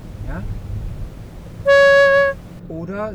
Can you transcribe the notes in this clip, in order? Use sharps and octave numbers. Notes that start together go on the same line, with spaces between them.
C#5